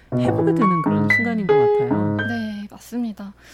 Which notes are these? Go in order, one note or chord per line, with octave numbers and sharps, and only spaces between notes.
B2
A1
E3
C#6
G#2
B6
G#4
G#2
G6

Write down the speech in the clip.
해보게 되는 그런 순간인 음. 것 같아요. 네, 맞습니다.